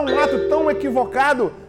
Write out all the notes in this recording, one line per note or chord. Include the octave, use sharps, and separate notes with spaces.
F4 G4 A4 A#4 C#5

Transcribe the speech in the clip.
um ato tão equivocado